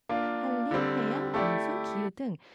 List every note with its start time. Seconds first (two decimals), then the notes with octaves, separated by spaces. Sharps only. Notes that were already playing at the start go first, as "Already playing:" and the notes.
0.09 A#3 D4 F4
0.71 D3 G3 C4
1.34 A3 E4 G4 D5